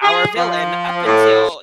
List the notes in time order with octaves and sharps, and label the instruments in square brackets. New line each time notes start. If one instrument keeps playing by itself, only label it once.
[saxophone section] G#4
F3
A2